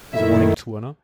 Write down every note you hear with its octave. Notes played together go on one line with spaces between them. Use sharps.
F#2 D#3 A3 E4 E5